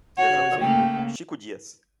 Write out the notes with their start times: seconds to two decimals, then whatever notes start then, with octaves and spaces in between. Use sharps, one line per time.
0.17 F#4 C#5 F#5
0.61 C#3 A3 A#3 G5